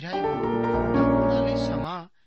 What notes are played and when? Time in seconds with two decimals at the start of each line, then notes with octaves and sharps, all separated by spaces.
0.13 D4 G4 G5
0.24 A4 A5
0.33 A#2
0.43 A#4 A#5
0.53 G3
0.63 A#4 A#5
0.74 A#1
0.84 A#3 A#4
0.94 C#4 D4 C#5